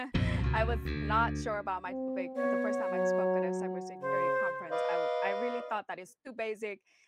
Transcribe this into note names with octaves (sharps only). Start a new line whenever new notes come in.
B1 F#2 A#2 F3
C#2 B2
D2
C4
B3 C#5
F#3
C#3 C5
B4 D5 D#5 F5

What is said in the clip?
i was not sure about my topic the first time i spoke at a cybersecurity conference. I i really thought that it's too basic.